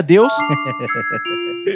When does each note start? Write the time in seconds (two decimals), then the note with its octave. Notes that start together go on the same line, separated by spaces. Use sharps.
0.21 E5 A5 C#6 F6
0.37 D4 D6 C7 F7
0.87 E6 G#6 C7 C#7
1.25 F4 D7 F7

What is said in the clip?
Deus